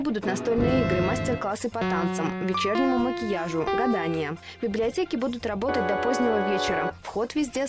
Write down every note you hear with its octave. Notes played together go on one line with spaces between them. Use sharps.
A#1 B2
G#1 E2 B2 D3 F4 C5 E5
F#3
D6
F4
G4
D4 F#4 G#4 B4 C#5 F#5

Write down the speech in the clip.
будут настольные игры, мастер-классы по танцам, вечернему макияжу, гадания. Библиотеки будут работать до позднего вечера. Вход везде